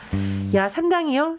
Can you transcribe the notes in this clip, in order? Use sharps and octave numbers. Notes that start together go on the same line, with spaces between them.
G2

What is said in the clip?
야, 3당이요.